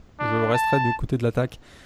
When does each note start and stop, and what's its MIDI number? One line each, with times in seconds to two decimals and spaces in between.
0.19 0.50 62
0.54 0.94 81